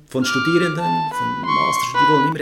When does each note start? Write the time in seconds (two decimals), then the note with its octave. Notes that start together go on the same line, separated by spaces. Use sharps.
0.23 D6 F6
0.79 A5
1.14 B4
1.46 C6 C#6
1.95 B4